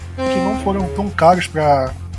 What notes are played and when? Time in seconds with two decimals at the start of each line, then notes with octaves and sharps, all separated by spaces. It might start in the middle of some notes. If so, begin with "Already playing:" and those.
0.18 C4
0.59 A2
0.77 C#3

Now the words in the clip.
que não foram tão caros para